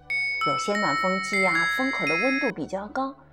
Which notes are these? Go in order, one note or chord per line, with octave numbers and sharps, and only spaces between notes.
C#7
E6
A#6
C7
G#6
D#7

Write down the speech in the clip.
有些暖风机呀，风口的温度比较高，